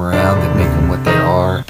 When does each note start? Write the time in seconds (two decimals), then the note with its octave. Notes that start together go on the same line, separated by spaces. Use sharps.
0.13 E1 D3 D4
0.36 C3
0.60 C3
0.83 C3
1.06 C3 D#3 D#4